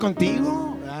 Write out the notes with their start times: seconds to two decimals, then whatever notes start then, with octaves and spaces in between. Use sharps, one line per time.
0.17 D#2 C#3 F#3 D#4
0.26 C#4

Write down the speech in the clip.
contigo? Ah,